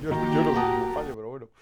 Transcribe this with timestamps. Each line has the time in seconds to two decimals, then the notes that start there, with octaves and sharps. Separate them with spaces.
0.11 D#3 A#3 F#4 G4 A#5
0.55 F#5 A5 D#6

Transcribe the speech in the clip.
Yo, yo no veo ningún fallo, pero bueno.